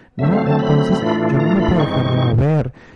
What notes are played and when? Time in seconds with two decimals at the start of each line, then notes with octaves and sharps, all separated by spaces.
0.19 F2 D3 F#3 A3 C4 E5
0.33 F5
0.46 A5
0.59 B5
0.99 A2 E3 A3 D4 F4
1.40 A#5
1.59 B5
1.80 G2 E3 G#3 C4 D#4 C#6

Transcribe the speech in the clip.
¿no? Entonces yo no me puedo dejar de mover,